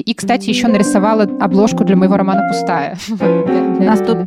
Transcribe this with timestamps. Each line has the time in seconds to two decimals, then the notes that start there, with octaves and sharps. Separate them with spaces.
0.23 G3
0.49 B3
0.68 C5
0.85 D4
1.29 C4
1.51 C4
1.71 F3
1.97 C#4
2.33 F5
2.52 A#4
3.20 F3 C#4 E4 F4 B4 C#5
3.45 F#3 A3 C4 C#4 F#4 G#4
3.90 G3 F#4 A4